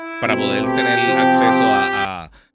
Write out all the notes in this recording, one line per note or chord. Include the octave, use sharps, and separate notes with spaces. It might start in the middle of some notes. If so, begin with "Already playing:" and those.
Already playing: E4
B2 A3 C4
G4
C3 F3 C4
G4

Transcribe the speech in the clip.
para poder tener acceso a